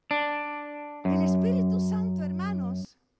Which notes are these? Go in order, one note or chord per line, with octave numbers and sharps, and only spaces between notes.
D4
F#2